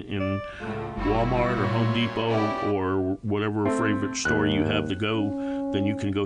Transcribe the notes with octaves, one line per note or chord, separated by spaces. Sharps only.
D5
C#2 A2 A3 F4
F#1 G3 E4 F#4
A#2 C#5 C6
B3 C#4 E4 G4 D5
A3 C4
D#2 F#6
C#4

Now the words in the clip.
in Walmart or Home Depot or whatever favorite store you have to go, then you can go